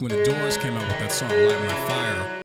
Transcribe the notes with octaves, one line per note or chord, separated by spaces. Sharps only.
G#3
G#3
F#3
E3
D#3
F#3
G#3
F#3
E3
F#3